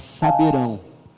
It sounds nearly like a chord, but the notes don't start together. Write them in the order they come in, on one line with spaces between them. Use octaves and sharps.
A5 F5 G#5 D#5